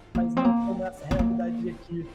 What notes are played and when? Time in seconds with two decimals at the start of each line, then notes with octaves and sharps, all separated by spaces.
0.15 A#3
0.37 C4
0.45 A#3
1.11 C4
1.19 A#3